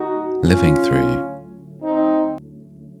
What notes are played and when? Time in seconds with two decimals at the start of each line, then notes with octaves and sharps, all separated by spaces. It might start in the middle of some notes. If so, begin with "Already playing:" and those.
Already playing: D#4 F#4
0.43 C#4 F4
1.81 C4 D#4